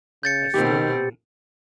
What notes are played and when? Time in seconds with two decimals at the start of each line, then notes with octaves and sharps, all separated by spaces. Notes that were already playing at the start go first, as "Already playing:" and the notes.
0.23 C#3 G6 A6 C#7
0.54 B2 D#3 C4 G4